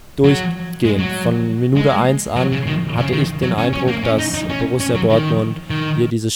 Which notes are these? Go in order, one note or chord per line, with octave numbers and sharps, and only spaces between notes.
F#3
G#3
F#3
G#3
F#3
C#3
D#3
C#3
D#3
F#3
C#4
C#4
A#3
C#4
D#4
D#4
C#4
C#4
F#3
D#3
D#3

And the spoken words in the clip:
durch durchgehend. Von Minute 1 an hatte ich den Eindruck, dass Borussia Dortmund hier dieses